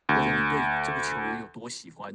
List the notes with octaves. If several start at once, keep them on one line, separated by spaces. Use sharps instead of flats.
D2